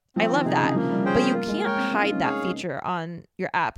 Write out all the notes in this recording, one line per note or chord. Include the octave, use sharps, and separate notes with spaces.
F3 C4
D#3
C3 D#4 G#4
C#3
F3 A#3
G3
C#4 G#4 C5 G5
A#3
A#3 F4
G#3
G#3 A#4 C#5 G5
C4
C#4 F4
D#4
C#4
G#4 C#5 F5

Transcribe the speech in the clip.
i love that but you can't hide that feature on your app.